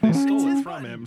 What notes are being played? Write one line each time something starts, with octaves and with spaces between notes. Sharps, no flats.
A3
E3
C#4